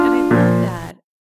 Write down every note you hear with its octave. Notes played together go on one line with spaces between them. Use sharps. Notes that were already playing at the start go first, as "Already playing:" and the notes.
Already playing: D4 F4
A#2 F3